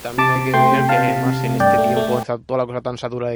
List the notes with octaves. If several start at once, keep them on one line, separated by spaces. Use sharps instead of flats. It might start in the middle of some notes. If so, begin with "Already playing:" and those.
C3 A5 D6
C3
A3 G5 C6
C3
G5
C3 F5 A5
C3
C3
A3
G2 D5 G5
A3
A3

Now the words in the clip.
también hay que ver que más en este tiempo, está toda la cosa tan saturada